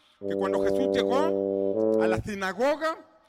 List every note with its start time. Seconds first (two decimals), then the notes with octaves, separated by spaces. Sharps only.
0.22 G2
1.73 A2